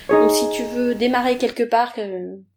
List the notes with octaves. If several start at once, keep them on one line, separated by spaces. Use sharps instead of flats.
D#4 G#4 C#5